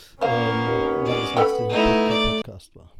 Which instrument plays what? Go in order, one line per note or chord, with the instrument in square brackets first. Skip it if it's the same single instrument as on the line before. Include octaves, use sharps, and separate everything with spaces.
[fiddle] A#3 [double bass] B3 C#4 [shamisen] C5 F5
[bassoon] D#2
[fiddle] G#3 D5
[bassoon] B3 [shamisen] A4 B4 G5 [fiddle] B5
[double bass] A3 [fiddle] D#4 E4
[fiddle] D5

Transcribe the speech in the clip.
ähm, wann das letzte Podca Podcast war.